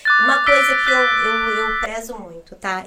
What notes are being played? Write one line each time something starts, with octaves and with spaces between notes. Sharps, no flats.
D6 F#6 A6
E6 B6 D7
F#6 B6